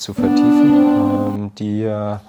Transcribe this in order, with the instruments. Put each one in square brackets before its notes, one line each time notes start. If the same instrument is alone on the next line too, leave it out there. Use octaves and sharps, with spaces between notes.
[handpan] B3 [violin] D4
[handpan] C4